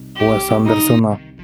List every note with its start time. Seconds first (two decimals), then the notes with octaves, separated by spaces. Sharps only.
0.16 G4
0.65 D#4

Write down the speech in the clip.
Wes Andersona,